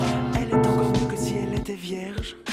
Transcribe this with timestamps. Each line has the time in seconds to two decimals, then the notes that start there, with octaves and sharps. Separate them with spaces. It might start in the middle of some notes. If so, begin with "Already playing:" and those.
Already playing: C#2 B2
0.52 C#2 B2 A4
1.16 C#2 B2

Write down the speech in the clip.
Elle est encore mieux que si elle était vierge.